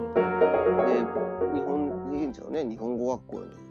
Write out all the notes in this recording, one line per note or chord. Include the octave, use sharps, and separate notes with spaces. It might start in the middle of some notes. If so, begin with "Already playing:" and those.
Already playing: A#3
F#3 F#4 A#4
C#4 A#4 D#5
G#4 C#5
F#3 F#4 A#4
G#4 C#5
A#3 G#4 C#5
F#3 G#4 C#5
C#4 F#4 A#4
F#3
F#3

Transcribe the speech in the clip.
ねで、日本、現地のね、日本語学校に